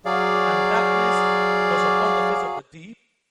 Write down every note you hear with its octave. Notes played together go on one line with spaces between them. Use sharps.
F#3 G#4 D5 F5